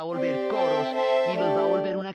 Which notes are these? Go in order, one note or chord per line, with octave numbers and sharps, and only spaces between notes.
C4 G4 D5
C4 A4 E5 G5
C4 A4 C5 E5
A3 D4 G4 D5